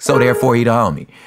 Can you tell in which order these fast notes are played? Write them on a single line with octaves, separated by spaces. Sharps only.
E5 G#4 A#4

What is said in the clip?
So therefore, he the homie.